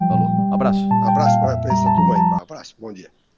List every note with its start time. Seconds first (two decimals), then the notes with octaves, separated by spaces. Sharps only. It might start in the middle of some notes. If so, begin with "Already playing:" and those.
Already playing: F3 G3 G5
0.11 A#2
0.38 G3
0.64 G3
0.90 A#2 A5
1.08 G5
1.18 A#2
1.26 F5
1.44 F2 E5
1.70 G3 A#5
1.86 A5
1.97 F3 A#5
2.16 A5